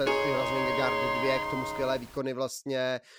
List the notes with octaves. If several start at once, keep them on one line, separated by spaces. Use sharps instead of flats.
C#3 D#4 G#4 C#5 C6